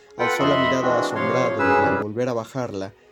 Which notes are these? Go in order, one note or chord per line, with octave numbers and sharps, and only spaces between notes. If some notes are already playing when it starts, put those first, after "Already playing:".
F4 A4 B4 F#5 G5
F2 D#5 E5 B5 C6
E3 G#3 C4 D4 F#4
C3 F3 C#5 F5 C6
F#2 C#3 C#4 G#4 B4 E6
F2 C3 E3 G3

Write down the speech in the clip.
alzó la mirada asombrado y al volver a bajarla,